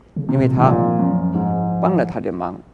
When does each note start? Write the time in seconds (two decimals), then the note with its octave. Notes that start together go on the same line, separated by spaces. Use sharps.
0.16 C#3
0.29 C3
0.40 A#2
0.57 G#2 D#3
0.63 A#2 F3
0.99 F#2
1.34 G#2